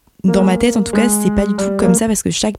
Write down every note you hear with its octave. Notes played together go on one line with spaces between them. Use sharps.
A#3
G#3
A#3
G#3
G3
A#3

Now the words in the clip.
dans ma tête, en tout cas, c'est pas du tout comme ça parce que chaque